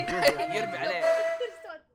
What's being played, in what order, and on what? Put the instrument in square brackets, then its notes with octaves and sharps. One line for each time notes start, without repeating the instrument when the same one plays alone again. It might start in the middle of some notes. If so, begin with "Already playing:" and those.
Already playing: [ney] F5
E5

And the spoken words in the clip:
يرمي عليه. دكتور ستون.